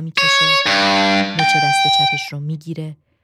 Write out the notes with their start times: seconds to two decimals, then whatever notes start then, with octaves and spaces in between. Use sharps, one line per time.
0.18 C#5
0.66 G2
1.39 G5